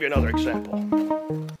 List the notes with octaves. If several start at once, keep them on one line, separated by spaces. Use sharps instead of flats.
D#2
D#4
G#3
G#3
D#4
D#4
D#3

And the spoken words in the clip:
you another example.